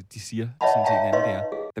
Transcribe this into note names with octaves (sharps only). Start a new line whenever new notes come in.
C#5 D#5 E5 F#5 A5 B5
C#5 E5 F5 G5 A5 A#5
D#4 B4 C#5 D#5 F5 C6
G#4